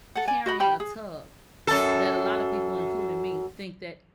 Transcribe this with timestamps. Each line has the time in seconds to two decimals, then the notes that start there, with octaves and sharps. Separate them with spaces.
0.15 A4 F#5
0.28 D5 G#5
0.46 F#4 D#5 B5
0.60 G4 G5 B5
0.80 G#4
1.67 F#2 A4